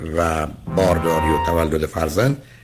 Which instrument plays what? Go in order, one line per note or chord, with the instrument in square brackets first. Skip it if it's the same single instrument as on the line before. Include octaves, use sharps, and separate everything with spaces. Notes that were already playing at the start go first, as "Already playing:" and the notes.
[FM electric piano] E2 [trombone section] G2 C3 C4
[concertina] A#5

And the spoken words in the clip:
و بارداری و تولد فرزند